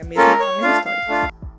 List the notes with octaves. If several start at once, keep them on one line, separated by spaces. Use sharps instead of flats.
A#3 C#4 F4 A4 A#4
C#5
A3 D4 F4 F5
F5
A3 D4 F4